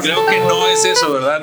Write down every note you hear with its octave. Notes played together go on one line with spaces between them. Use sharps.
A4
A4
B4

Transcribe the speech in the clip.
Creo que no es eso, ¿verdad?